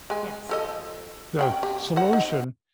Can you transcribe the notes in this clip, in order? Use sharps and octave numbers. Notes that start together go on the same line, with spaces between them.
G#3 G#5
F3 A4 D#5
C#4 F#5 G5
G4
C5 F#5
D#4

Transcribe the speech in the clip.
Yes. the solution